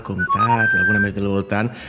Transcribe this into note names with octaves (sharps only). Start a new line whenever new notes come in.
F#6
C#6
D#6
A#5
G6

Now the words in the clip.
Comtat i alguna més del voltant